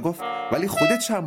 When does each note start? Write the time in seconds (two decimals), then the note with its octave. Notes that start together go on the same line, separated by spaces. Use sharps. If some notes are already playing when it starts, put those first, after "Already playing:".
0.17 D3 F#3 A#3
0.77 E5